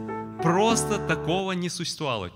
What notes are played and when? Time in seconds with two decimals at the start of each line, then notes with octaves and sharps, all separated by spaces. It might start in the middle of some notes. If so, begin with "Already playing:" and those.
Already playing: A2 A3
0.08 A4
0.39 F#4
0.69 D2 D3 A3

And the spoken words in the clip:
Просто такого не существовало.